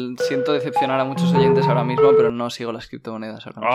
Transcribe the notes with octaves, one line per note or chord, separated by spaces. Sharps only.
B4
G#5
F3
D3
A#5
A4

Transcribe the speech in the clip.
siento decepcionar a muchos oyentes ahora mismo, pero no sigo las criptomonedas ahora mismo.